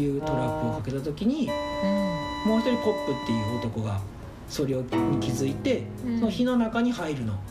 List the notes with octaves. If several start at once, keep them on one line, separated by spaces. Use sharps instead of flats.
D#3
D4 D5 B5
G#2 B2 E4 F#5 A#5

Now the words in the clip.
いうトラップをかけた時にうん。もう一人ポップっていう男がそれに気づいて、うん。その火の中に入るの。